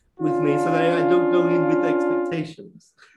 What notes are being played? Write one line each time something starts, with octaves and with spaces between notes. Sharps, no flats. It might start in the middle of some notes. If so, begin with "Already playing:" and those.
C#4 D4 F4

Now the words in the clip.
with me so that i don't go in with expectations